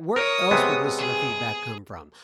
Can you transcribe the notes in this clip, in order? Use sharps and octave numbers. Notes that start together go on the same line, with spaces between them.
A#4 C#5 D#6
C3 G#3 B3
G#4